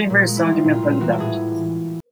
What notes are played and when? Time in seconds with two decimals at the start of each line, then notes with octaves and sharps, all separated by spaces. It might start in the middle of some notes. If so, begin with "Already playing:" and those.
Already playing: F3 G#4
0.10 A#2
0.28 G#3
0.37 E4
0.45 G3 F4
0.64 A#2
0.73 F4
0.83 A#2
0.91 F4
1.00 E3 F#4
1.12 A4
1.18 A2 G#4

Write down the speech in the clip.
inversão de mentalidade.